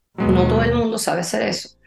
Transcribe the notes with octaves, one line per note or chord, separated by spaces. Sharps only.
D#2 B2 F#3 G#3 B3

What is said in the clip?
No todo el mundo sabe hacer eso.